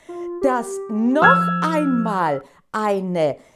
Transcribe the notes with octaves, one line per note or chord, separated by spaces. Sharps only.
F4
G4
F3 E6 F6 G#6